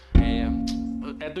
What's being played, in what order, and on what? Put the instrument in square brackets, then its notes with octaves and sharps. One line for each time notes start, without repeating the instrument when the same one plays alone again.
[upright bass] A#3 C#4